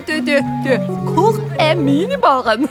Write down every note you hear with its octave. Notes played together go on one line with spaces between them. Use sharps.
B3
C#3 G#5
F#3 D5
F#4
C#3
G#4
G#4
A3 A4
C#3 C#5
A4
F#3 B4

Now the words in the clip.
du, du, du. Hvor er minibaren?